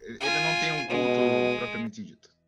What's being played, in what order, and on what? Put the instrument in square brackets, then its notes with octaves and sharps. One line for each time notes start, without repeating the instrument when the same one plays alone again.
[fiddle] F4 G#5
[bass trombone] B2 [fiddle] G#3